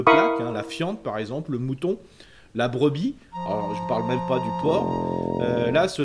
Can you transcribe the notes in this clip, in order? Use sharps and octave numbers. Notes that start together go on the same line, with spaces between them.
E4 A#4 F5 B5 C#6 D#6
F3 A#5
F1